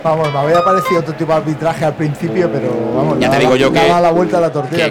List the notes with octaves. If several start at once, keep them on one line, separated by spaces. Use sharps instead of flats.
E4
D#6
C5
A2
D#2
F1
C3
B1
F3
G#2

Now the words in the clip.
Vamos, me había parecido otro tipo de arbitraje al principio, pero vamos, ya te digo yo que, la vuelta a la tortilla.